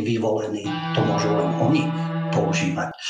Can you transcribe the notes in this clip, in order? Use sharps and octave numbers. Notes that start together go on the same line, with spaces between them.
E3 G5
D5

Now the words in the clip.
vyvolení, to môžu len oni používať.